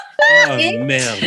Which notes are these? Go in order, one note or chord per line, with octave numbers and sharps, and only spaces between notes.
D5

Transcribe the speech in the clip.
Oh, Et- merde.